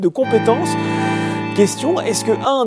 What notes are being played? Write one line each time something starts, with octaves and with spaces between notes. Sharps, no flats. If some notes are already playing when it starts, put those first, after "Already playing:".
A2 E3 G3 D4 G5
A5
G5
A5
A2 G3 C#4 A5